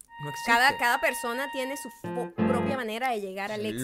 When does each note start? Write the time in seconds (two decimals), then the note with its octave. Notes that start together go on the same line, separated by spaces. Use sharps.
0.11 A#5
2.04 F3
2.38 G2 F3 A3 G#4